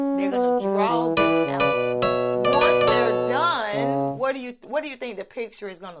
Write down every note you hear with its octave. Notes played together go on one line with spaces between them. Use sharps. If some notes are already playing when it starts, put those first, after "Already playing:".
Already playing: C#4
B3
G3
E3
E3 B4 D5
C#3
B4 D5
B2
C#5 E5
D5
C#5
B4 D5
D5
A4 C#5
C#3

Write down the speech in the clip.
They're going to draw this apple. Once they're done, what do you what do you think the picture is going to